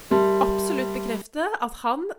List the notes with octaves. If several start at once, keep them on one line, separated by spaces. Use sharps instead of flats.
G3 G4 A#4 E5 A5 C6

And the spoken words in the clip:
absolutt bekrefte at han